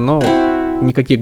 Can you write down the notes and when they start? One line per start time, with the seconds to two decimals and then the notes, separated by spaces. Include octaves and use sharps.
0.21 F#4
0.24 C4
0.26 E4